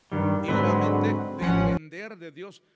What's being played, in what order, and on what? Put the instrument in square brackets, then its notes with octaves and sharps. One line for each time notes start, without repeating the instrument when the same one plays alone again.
[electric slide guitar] G2 D#3 G3
[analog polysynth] G#2 D3 F#3 [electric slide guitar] C4 B4
[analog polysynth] A1 C#4 F#5 [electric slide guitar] F3